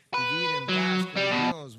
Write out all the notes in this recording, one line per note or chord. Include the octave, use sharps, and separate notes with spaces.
B4
F#3
G3
B2